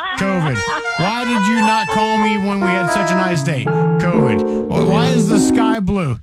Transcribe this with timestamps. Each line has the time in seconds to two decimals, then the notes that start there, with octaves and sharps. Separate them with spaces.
0.12 C4
0.53 A#4
0.84 F5
1.21 B4
1.56 A5
1.88 A4
2.61 F4 A#4
2.87 D#4 E4
3.34 C#3
3.65 D3 E3 A4 G#5 F6
4.14 A3 D4 F#4 A4 A#4 C5
4.75 E3 F#3 A#3 G4 A4 C#5
5.31 C4 D#4 F#4